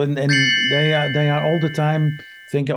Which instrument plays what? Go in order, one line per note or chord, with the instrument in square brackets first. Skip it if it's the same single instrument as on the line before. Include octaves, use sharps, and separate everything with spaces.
[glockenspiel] G6 A6 C7 C#7 F#7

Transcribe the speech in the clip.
and, and they are they are all the time thinking,